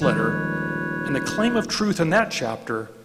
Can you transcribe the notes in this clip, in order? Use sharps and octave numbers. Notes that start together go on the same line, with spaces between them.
D#1 D#3 F3 G#3 B4 C#5